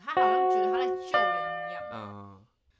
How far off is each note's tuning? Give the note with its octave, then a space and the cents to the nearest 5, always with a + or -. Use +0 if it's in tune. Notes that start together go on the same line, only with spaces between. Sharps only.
F#4 +0 C5 +0
D5 +35 F5 +15